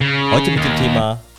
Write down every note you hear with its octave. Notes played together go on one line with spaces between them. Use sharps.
C#3
D#2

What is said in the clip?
Heute mit dem Thema